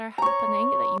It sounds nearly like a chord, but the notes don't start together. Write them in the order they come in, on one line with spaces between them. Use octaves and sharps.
A#5 C#6 C#5